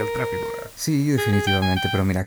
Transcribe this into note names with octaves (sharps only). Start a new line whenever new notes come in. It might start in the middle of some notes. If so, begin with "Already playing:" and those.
Already playing: A#4
G#4
G#4
G5
G#5
G5